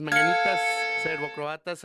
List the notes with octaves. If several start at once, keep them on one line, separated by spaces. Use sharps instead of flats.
A4 F5 G#6 C#7